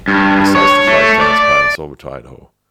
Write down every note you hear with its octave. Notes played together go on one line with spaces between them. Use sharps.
G2
C#5
A3
D5